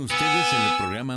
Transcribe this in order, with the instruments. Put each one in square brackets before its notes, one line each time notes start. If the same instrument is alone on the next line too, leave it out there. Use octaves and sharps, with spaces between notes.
[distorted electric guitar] B3 [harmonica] G#5 E6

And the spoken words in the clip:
ustedes el programa